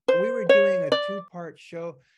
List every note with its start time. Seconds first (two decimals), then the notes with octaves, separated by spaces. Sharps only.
0.08 C5
0.49 C#5
0.92 D5